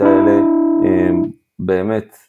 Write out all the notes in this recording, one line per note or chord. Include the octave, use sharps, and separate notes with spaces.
D4 E4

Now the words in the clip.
האלה, אמ, באמת